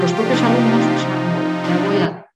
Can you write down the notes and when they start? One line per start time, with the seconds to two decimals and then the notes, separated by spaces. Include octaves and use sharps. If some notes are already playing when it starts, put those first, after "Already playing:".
Already playing: C3 F3 F4 G4
0.17 F4
0.25 D4
0.33 C3 F3 D#4
0.98 C3 F3
1.64 C3 F3 D4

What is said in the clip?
los propios alumnos, pues era como, ya voy a,